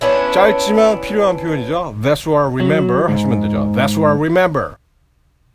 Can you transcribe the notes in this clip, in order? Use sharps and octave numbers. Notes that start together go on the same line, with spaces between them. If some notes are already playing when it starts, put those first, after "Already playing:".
B3 C#4 D4 E4
F#3
G#2